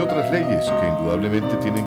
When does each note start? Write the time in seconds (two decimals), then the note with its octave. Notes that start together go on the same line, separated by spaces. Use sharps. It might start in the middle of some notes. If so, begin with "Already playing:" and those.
Already playing: F#3 B3 D#5
0.09 F5
0.18 E5
0.30 B2
0.43 D#5
0.67 C#2 D#5
1.05 D#3
1.41 C3 D5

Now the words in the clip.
otras leyes que indudablemente tienen